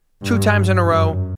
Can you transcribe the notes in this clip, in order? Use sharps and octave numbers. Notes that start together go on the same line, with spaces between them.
G2
F#2